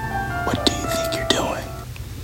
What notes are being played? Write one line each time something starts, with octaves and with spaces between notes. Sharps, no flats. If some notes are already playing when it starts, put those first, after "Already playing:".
Already playing: B2 A3 A5 G6 A6
G5 G6
F5 F6
D5 D6
E5 E6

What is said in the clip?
What do you think you're doing?